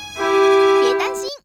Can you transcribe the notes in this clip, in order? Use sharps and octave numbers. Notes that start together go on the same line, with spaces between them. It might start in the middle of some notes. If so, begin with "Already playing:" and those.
E4 G4